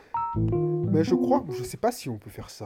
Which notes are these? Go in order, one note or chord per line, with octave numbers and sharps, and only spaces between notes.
A#5 E6
G#1 A2 E3
D#3 F4
A2 E3 F#3 G3
B3 C4 F4
F#4